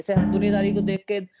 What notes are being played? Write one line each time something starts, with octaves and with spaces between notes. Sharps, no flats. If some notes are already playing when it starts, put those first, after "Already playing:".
F3 G#3 C#4 D4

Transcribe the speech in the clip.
जैसे हम दुनियादारी को देख के,